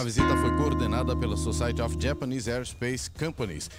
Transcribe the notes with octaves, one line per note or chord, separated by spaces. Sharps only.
D#2 A3 C4 D#4 F4 C6